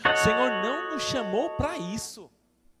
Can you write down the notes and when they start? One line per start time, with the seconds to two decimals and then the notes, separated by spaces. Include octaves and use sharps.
0.05 F#4 A4 C#5 D#5 F#5